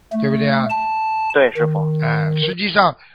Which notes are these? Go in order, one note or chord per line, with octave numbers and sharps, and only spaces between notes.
A3
A5
D#3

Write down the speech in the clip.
对不对啊？对师傅哎，实际上